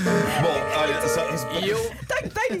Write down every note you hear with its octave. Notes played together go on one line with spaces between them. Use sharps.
C#3 G#3 A#3 A4 D5 D#5